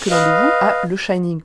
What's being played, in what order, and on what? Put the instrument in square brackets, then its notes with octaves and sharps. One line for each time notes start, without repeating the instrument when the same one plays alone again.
[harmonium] B4 D#5 F5